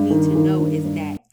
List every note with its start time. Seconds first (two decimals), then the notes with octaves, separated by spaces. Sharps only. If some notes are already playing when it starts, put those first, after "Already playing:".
Already playing: G2
0.10 D#3
0.35 D#3
0.60 G2
0.85 G2